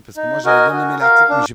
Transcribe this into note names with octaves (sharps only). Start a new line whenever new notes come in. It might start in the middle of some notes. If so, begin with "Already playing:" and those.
D#4
F#4 A#4 D#5 G#5
F#4
A#4 F5
D4